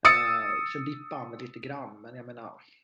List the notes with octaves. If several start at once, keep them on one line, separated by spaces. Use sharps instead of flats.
D#6 E6 A6 C#7